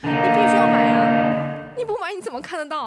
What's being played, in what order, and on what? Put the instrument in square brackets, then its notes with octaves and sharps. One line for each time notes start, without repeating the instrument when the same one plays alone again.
[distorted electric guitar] D3 D#4 [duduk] A#3